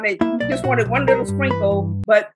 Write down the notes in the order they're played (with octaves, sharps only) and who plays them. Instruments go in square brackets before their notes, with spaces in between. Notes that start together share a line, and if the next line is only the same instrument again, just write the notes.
[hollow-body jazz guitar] A#3 E4 E5
B1 D5
E5
A#2 F#4 F#5
B1
G3 A#4 A#5
G2
E3 B4 B5
G2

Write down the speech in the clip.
mean, you just wanted one little sprinkle, but